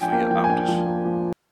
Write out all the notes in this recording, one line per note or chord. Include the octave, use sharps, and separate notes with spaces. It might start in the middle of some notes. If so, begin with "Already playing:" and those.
Already playing: F3 D4 G5 G#5
A#3 G5
F3 G5
G#5
D4 G5
F3
A#3
F3